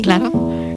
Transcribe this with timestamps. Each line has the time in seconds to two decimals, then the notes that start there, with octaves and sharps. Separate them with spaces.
0.07 E4
0.34 E2